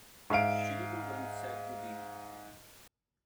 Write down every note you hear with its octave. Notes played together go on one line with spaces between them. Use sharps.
G#2 E5 F5 D7